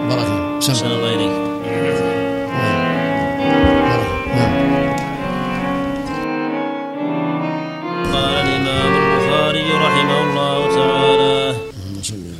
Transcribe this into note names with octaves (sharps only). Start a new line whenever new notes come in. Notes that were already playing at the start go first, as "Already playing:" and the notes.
Already playing: D3 F3 G#3 D4
A2 F#3 A#3 D#4
D4
A2 F3 A#3 C#4
C#4
A2 E3 G#3 B3 C4
C#4
D#3 G3 B3 C#4
C4
C#3 E3 G#3 B3 C#4
C#4
C#3 F#3 B3 C4
C#4
D#3 G#3 B3 C4
C#4
C#3 E3 G3 B3 D4
D#4
C#3 F3 A#3 F4
F#4
A2 F#3 A#3 G4
C#5
D3 F#3 A3 C5
B4
C#3 F3 A3 A4
A4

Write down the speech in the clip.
بركة سم. أحسن الله إليك. نعم. بركة نعم. قال الإمام البخاري رحمه الله تعالى